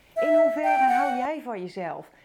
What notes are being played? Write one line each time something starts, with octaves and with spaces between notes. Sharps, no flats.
E5
G5
F#5